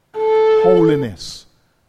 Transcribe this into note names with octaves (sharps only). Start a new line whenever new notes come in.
A4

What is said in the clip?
holiness